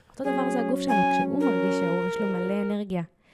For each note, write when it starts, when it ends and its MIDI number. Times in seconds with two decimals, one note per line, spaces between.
0.24 2.03 54
0.24 2.03 61
0.24 0.71 68
0.89 1.22 80
1.40 2.71 70
2.13 2.51 34